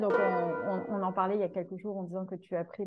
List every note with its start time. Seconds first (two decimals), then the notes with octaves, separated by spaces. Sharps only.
0.10 A#4 B4